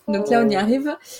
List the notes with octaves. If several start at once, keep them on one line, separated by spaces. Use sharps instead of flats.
D4
G#3
C#3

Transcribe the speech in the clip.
Donc là, on y arrive.